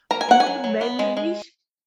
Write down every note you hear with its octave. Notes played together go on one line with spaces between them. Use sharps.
A#3 A#5
G#5
A#3 F#5
G#5
F#3
F#3
B3
G#3
G#3